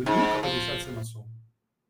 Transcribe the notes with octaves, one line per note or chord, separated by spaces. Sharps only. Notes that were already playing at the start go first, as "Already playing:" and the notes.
G#2
F3